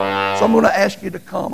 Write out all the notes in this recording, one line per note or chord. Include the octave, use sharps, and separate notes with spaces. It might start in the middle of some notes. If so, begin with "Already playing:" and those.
Already playing: G2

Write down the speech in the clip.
So I'm going to ask you to come.